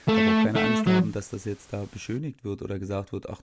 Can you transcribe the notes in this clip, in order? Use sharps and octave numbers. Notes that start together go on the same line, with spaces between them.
A3
A3
F#3